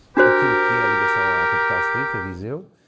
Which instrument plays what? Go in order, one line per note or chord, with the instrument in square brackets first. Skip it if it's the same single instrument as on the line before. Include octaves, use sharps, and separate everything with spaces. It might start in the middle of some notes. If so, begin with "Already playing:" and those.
[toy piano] D4 F#4 C5 [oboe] G4 [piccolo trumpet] A#4